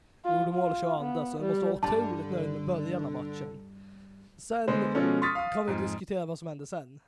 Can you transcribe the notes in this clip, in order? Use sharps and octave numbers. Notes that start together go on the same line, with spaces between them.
F4
F4
B3
G3
G2 D3 G3 A5
D3 G#3 B3 C5
B2 F3 G#3 C#4 A4
C6 C#6 D#6 F6 A6 B6
F5 D#6
F2 G#2